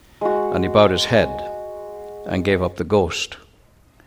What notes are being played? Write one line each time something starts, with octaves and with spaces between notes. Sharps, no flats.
G#3 F#4